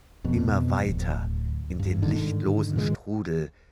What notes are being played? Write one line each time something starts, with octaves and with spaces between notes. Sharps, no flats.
F2 B2
D1
G2
G#2 D3 D#3
A#2 E3 G#3